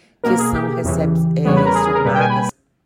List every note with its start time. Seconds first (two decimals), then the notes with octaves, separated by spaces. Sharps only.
0.24 B2 A#3 A#4
0.39 G#4
0.54 G4
0.84 E2 C#3 E3
1.45 E2 C#3 G3 B3 C#5
1.56 B4
1.65 A#4
1.75 G#4
1.85 G#4
1.95 A#4
2.05 B2 G3 A#3 B4
2.15 G5
2.20 G#5
2.30 B5